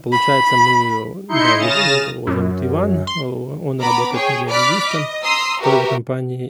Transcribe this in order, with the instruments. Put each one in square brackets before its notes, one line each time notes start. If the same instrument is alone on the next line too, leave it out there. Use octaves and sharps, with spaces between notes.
[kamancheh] B5
[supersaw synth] D#4 E4 C6 G6 C#7
C#3 D#6 F6 A6 A#6 E7
[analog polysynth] F#2
C6
[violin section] B3 A#5 B5 D6
G#4 C#5 G5
D5 B5 D6 F6 F#6 B6
D#5
A#5 C6 D#6 E6
F#4 G4 A#4 B4 E5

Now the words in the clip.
получается, мы, да, его зовут Иван, он работает геодезистом в той же компании,